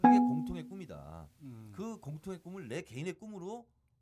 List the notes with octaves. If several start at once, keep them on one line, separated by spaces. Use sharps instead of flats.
B3 G#5